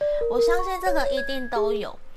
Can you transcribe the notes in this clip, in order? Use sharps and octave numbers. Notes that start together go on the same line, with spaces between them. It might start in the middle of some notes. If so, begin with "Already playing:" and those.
D5
A#4
A#4
C#6
C#5
C#5
G#6
G#4